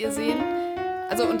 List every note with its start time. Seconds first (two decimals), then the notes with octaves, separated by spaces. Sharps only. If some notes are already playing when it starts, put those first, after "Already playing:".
0.04 C#4
0.16 D4
0.28 D#4
0.40 F4
0.77 F#4
1.12 F4
1.23 E4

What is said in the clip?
ihr sehen, also und